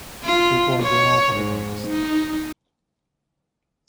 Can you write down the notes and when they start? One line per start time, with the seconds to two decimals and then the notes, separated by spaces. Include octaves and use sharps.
0.24 F4
0.84 C#5
1.37 G#2
1.88 D#4